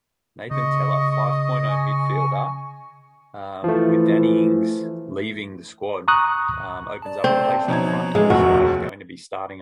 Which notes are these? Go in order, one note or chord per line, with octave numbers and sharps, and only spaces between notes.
C#3 D#5 C#6
G#5 C#6
E3 F3 A3
A#5 C#6 D#6 F#6
D5 A5
C3 C4
B2 F3 D#4 C#5 A#5 G#6
A2 D3 E3 G#3
F1 A#1 D#2 F#4